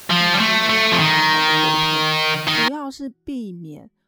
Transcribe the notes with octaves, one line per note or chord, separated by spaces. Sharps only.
F3
G3
A3
A3
F3
D#3
D#3